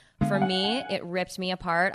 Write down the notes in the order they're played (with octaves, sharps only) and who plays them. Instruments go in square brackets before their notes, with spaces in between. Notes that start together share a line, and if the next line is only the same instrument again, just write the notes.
[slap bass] D3 G#3 B3 D4 [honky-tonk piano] F5
[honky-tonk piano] G#5
F#5
G#5